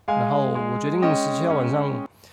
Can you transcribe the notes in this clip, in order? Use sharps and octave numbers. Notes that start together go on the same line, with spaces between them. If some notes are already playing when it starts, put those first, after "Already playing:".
G#3 F5 G#5
G#3
C#4 D#5 G5
C#4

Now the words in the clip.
然后我决定十七号晚上，